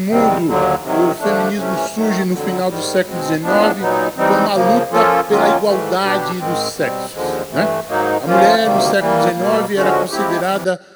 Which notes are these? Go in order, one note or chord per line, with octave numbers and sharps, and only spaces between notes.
E2 C3 D#3 G3 C4
D#2 D3 F#3
C3 D#3 F#3
D3 F3 A3 D4
C3 E3 A3 C#4
D#3 F#3 A3
F2 D3 F#3
G#2 D#3 G3
B2 G#3 C4
A2 F3 G#3 B3 D4
A#2 F#3 B3 D#4
E3 G3 C4 D#4
C#3 F3 A#3
F3 A#3 C#4 F4 A4
D#3 F#3 A#3 C#4 F4
G#2 E3 A3
B2 F#3 B3 D4 G4
G#2 D#3 G#3 C4
B2 G3 C4
D#2 D3 F3 G#3
G2 E3 A3
G#2 D#3 F#3 A#3 D#4
F3 A#3 C#4 F4
D2 C3 D#3 G3 A#3
E3 G3 A#3
B2 G3 A#3
D3 F3 G#3 C#4 F#4
F3 G#3 C4 E4 G4
C3 E3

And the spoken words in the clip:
mundo o feminismo surge no final do século XIX com uma luta pela igualdade dos sexos. Né? A mulher no século XIX era considerada